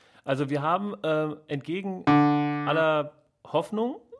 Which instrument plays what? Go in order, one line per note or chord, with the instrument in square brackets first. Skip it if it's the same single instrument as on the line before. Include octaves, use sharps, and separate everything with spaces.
[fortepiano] D3